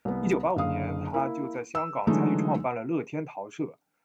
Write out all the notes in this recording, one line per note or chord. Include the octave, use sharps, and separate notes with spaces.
C2 B3
F#1 D3 F5 D#6
A#3 E4
E6
D3 E3 F#3 G#3 A3 D#4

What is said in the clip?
一九八五年，他就在香港参与创办了乐天陶社。